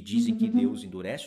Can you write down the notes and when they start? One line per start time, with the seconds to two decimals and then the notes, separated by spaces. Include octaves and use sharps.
0.13 A#3
0.27 A3
0.39 A3
0.53 B3